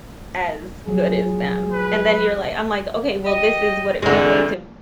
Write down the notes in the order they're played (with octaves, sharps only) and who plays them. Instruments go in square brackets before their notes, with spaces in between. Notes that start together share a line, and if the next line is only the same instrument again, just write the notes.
[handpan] F3 F#3 [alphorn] G#4
[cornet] B4
[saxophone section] G4 D#5
[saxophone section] F2 E3 [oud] D3 G#3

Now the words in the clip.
as good as them. And then you're like I'm like, okay, well this is what it feels like to